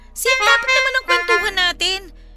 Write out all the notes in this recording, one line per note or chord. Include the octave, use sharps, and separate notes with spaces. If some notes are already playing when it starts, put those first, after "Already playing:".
C5
G#4
A#4
C5
F4
F4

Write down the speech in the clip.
Same topic naman ang kwentuhan natin.